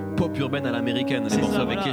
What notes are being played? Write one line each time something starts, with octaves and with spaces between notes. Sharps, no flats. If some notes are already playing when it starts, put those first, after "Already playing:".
Already playing: G2 D#3 G3
D#4
C#4
D#2 C#3 G#3 B3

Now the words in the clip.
pop urbaine à l'américaine. Les morceaux ça, avec voilà.